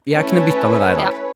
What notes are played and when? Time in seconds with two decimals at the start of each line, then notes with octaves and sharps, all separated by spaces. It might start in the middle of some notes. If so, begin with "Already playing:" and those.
0.14 A3 C#4 E4 B4 C#5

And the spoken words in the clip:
Jeg kunne bytta med deg i dag.